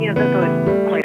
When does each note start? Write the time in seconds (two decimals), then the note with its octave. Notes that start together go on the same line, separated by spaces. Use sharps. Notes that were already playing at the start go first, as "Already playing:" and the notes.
Already playing: C#3 E3 A3 E4 G4
0.16 C#3 B3
0.41 E3 A3 E4 G4
0.66 G3 A3